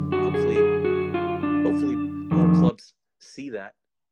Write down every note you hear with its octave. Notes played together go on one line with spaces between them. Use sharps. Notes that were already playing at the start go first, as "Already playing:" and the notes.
Already playing: F#2 D3
F#4
G#4
G#4
F#4
F4
D4
F2 D#3